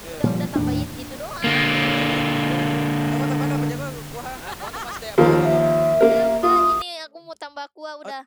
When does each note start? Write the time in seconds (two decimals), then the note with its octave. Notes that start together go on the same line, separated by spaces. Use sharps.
0.23 A#2 F3 G3
0.56 D#2 A2 D4
1.44 D3 A#3
5.18 D#2 F3 A#3
5.45 E5
6.01 A#3 A#4
6.43 F4 D#6